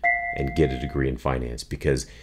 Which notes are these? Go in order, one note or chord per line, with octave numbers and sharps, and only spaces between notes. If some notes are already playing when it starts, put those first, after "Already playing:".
F5 B6 C7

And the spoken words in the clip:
and get a degree in finance because